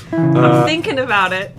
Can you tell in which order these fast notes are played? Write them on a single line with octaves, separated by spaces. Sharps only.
E4 E3 C#3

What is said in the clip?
I'm Uh, thinking about it.